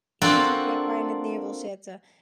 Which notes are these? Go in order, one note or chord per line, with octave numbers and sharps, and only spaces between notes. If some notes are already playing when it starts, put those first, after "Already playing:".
A#3 C4 D4 F4 F#4 A4